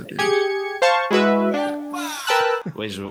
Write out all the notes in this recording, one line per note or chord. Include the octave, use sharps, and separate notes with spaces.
G4 G#4 G#6 C#7
C5 F5 A5 C#6
G#3 E4 F#4 B4 E5
D4
A#4 B4 G5 A5 E6 F#6